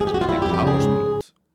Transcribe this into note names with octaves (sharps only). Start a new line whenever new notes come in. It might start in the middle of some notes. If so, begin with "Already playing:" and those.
G#4
G4
F#4
F4
G3 E4
G4
F2
G4
C#3 G#4
G#2